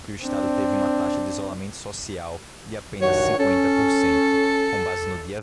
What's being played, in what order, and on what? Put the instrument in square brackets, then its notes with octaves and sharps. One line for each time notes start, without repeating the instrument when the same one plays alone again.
[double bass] C4 D4
[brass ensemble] G2 D#3 F#4 [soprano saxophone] C#5
[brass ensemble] C#4 [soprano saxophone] A4